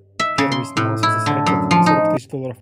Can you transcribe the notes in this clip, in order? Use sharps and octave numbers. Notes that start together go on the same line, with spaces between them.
E5
C#3
C6
A2
E4
D3
F#2
F3
D#4